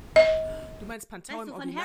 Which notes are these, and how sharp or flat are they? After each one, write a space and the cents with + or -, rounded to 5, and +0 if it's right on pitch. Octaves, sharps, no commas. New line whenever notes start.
D#5 +35